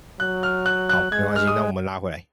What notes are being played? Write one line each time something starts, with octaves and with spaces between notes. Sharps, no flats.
F#3 F#6
F6
F#6
F#6
G#3 G#6
F6
D#6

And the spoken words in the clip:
好，没关系，那我们拉回来。